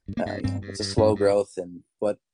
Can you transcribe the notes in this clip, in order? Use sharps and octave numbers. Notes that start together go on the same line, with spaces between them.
G2
A#3
G2
G2 C4
G2
G2
G2 C#4
G2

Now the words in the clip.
uh, you know, it's a slow growth, and but